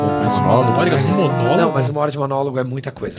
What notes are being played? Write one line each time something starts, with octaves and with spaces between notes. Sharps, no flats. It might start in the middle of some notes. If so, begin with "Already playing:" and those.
Already playing: D3
F4
G#2 B3
C4
F3 B3
C3 F4
G#2
D3
C4
D#3 F3
F4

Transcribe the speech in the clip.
bom pro monólogo, uma hora né? no monólogo? Não, mas uma hora de monólogo é muita coisa.